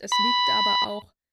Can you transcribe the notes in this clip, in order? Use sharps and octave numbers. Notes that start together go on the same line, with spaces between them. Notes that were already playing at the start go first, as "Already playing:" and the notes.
B5